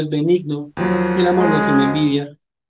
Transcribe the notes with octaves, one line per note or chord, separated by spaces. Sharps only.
D#2 F3 F#3
G#3